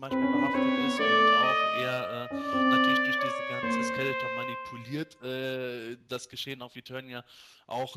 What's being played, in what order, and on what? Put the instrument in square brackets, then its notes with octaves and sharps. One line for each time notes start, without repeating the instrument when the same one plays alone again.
[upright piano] C4 [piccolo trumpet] B4
[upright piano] C#4
D4
C#4
[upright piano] C4 [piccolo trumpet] C#5
[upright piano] B3
[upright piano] A3 [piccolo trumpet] D5
[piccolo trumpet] D#5
[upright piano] C#4 [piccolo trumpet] D5
[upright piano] C4
[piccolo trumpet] C#5
[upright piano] A#3 [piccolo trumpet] C5